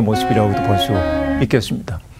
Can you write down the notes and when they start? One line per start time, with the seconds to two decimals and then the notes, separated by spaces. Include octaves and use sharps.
0.13 C4 F#4
0.53 C#4 F4
0.94 D#4